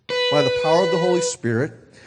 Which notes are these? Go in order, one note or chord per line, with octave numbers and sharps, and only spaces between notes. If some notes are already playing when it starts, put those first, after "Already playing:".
B4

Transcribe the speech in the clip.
by the power of the Holy Spirit,